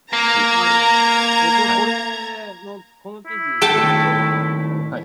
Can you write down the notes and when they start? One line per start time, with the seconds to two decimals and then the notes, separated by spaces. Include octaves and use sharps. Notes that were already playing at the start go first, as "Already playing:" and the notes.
0.13 A#3 A#5 G#6
3.26 E4
3.61 A4 G5 A5
3.75 D#2 A2